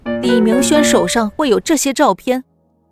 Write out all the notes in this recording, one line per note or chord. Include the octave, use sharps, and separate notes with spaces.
A#2 D5
F#3
B4
F#3
C#5
A#2
A#2 D5